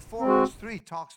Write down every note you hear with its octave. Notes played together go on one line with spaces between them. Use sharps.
G#3 C4 F#4